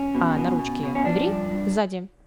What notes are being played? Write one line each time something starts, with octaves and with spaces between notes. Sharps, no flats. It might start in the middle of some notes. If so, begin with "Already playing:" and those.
Already playing: C#4
B2
B2
B2
B2
C#4
F3 D4
G2
G2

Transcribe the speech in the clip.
а на ручке двери сзади